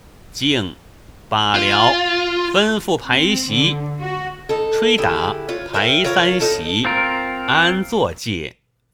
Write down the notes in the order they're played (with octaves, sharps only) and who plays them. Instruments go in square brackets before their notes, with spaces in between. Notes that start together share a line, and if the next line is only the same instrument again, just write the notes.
[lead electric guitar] F4
[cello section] C4
D3
F#4
[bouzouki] D#4 A4
D3 E4 G4 G#4
F4 C#5
A#4 C#5 E5 G5
F4 A#4 C#5
D#4 E4 A4
[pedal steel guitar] C4 F4 A#4